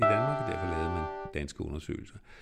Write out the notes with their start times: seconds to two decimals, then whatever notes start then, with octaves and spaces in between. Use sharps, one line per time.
0.02 D4 G4 E5